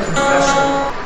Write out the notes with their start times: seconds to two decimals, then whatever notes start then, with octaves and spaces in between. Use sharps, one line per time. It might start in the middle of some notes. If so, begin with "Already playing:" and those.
0.16 C#4
0.47 C#4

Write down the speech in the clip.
confession